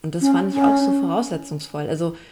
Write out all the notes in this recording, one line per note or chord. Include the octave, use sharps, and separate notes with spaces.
C#4
C#4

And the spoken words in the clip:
Und das fand ich auch so voraussetzungsvoll. Also